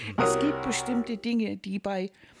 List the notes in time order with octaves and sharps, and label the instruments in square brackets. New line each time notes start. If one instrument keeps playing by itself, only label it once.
[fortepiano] C2 F#4 A#4 C#5 F#5 D#6